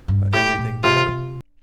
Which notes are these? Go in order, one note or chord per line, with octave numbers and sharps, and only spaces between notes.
G2
A2 G4
A#2
C3 F4
C3